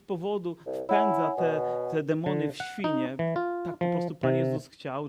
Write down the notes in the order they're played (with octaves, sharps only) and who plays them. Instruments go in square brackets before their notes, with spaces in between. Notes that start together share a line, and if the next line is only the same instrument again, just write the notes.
[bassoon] C2
[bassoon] E4 [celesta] C#5 F#5 G#5
[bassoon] B2
[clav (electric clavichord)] D3
F#5
D#4
E3
F4
F3
C3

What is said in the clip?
powodu wpędza te, te demony w świnie tak po prostu Pan Jezus chciał,